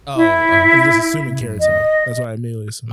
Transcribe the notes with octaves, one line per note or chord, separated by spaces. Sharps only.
E4
D#5